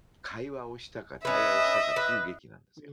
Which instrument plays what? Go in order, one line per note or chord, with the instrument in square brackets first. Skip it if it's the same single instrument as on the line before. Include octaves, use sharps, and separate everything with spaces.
[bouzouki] C#4 B4 [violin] D#5 E5
[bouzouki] B4